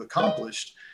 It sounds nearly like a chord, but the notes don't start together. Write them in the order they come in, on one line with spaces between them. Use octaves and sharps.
B4 G5 D#5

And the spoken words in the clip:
accomplished